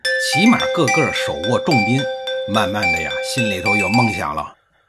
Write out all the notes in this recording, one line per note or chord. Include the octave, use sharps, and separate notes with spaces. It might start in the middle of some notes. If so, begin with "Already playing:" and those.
C5 A6
G5
C7
C5
G5 B6
C5
C5
G5
C5
C5
C5
G5
D7
C5
C5 E7
G5
E7
G5